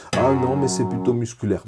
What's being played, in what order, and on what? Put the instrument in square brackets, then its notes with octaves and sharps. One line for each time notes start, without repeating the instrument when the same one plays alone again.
[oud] F#2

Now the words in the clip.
Ah non, mais c'est plutôt musculaire.